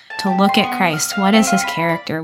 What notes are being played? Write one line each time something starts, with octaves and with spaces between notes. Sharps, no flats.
A5
G4
C6
B3
F6
F5
C4
F4
B5
D5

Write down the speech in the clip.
to look at Christ. What is his character?